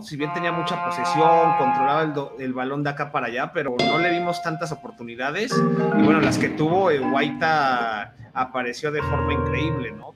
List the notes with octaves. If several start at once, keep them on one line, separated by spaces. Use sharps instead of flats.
F3
G#5
F5
D#3 F3 A#3 B3 G4 A#4
G4 A#4 D#5 G#5
G#3 D#4
B5
B3 D4 G5
E2 B2 D3 A#4 C5 C#5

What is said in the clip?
Si bien tenía mucha posesión, controlaba el, balón de acá para allá, pero no le vimos tantas oportunidades. Y bueno, las que tuvo, eh, Guaita apareció de forma increíble, ¿no?